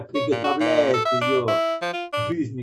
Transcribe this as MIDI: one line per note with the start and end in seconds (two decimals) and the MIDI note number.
0.15 0.26 73
0.32 0.41 46
0.44 0.55 66
0.61 0.92 46
0.94 1.05 69
1.06 1.19 76
1.21 1.38 62
1.48 1.75 64
1.82 1.89 53
1.93 2.05 65
2.13 2.29 62